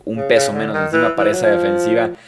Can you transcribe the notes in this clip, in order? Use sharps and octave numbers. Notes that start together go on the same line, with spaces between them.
C#3
C#3
D3
D#3
E3
E3
F#3
F3